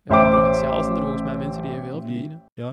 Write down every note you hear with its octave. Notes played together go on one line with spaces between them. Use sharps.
A1 C5 E5 G5 D6